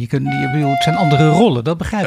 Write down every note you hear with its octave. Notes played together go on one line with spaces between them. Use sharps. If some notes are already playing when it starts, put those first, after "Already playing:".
F#5
F5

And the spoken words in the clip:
Je kunt, je, het zijn andere rollen, dat begrijp ik.